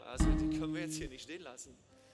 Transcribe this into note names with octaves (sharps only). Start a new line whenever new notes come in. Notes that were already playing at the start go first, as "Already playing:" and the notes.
D#3